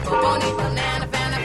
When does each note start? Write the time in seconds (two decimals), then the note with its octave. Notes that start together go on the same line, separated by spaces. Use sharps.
0.11 E4 G#4 C5 A5 A#5 D6